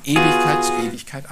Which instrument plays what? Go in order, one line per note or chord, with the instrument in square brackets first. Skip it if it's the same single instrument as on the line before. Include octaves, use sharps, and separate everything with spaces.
[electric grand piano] B3 F4 F#4 [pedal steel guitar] G#4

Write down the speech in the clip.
Ewigkeit zu Ewigkeit.